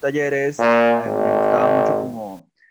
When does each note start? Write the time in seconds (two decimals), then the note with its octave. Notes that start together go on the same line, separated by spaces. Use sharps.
0.59 A#2
1.06 G#1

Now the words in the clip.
talleres, eh, me gustaba mucho como,